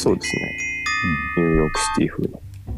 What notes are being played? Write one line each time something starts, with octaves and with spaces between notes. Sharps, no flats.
B6 C7 D#7 F#7
C7 D#7
D6 D#6 A6 A#6 C7 D#7
A5 C#6 D#6 G6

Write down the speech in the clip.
そうですね。うん。ニューヨークシティ風の。